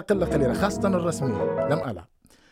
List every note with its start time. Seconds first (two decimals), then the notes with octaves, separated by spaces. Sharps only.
0.13 C#2 B2 F#3 A#3 D#4
0.31 E4
0.49 E4 G#4
0.68 G#2 F#3 A#3
1.21 G#2 E3 B3 G#4 B4
1.39 A#4 C#5
1.58 C#5 E5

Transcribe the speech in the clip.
قلة قليلة خاصة الرسمية لم ألعب.